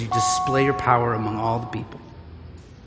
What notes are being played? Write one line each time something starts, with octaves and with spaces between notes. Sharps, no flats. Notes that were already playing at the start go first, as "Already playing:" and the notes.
F#5 C#6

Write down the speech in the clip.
You display your power among all the people.